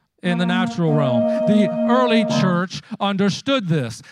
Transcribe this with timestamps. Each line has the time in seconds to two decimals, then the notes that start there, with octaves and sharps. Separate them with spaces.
0.24 A#3
0.87 A#3 D#5
2.29 D2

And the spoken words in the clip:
in the natural realm. The early church understood this.